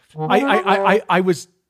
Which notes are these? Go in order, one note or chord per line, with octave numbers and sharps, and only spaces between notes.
D#3
B3
C#4
F#4
G3